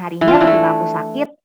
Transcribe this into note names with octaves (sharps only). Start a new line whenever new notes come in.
E3
F4
D4
E3
A3